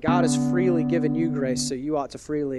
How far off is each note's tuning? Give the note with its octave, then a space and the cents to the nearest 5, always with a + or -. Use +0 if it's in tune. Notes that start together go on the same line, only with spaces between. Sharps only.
D3 -25 B3 +10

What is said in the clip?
God has freely given you grace, so you ought to freely